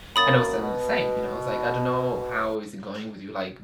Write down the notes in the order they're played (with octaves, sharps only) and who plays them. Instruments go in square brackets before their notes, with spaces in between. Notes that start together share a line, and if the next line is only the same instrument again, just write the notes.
[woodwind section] F#2 A#3 [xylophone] B5 D#6 A6
[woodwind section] B2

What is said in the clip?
and I was saying the same. You know, I was like, I don't know how is it going with you, like